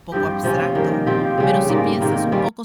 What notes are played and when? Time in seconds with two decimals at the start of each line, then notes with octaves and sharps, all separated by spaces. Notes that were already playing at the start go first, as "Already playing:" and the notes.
0.12 G2 F3 C4 G4
0.43 C3 F3 A#3 C#4
0.75 D#3 G3 A#3
1.06 F3 C4 G4
1.38 C#3 G3 C#4
1.69 G#2 G3 A#3 F4
2.00 C3 D#3 A#3
2.32 G3 C#4 F4